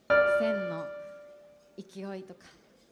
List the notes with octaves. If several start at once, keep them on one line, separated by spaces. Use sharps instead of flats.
D5 F6